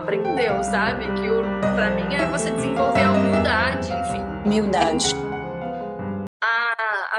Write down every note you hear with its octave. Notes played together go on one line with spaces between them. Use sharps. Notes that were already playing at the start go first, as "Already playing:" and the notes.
Already playing: D#3 F3
A3
G5
A3
F#5
C2 F5
G3
C2
G3
A#3
G3
C2 D#5
F3
F3
E3 E5
A3
C3
A#3 F5
G2 E5
A#3 D#5
E2 E5
F3
E2
F#3 F5
C2
D#3
D2
G#3
G5
E3
C#3 F#5
G#3
F#5
F3
B3 F5
G#3
G2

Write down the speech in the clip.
aprendeu, sabe? Que para mim é você desenvolver a humildade, enfim. Humildade. A,